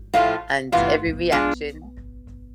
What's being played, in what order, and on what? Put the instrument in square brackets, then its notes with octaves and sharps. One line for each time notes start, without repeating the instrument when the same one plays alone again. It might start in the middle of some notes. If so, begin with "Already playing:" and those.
[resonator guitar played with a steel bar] A2 F3 A3 D4 F4 [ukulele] F5
[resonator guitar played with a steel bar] C3 E3 B3 F4 [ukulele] F5
[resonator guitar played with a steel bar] G#3 D4 F4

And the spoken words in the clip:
and every reaction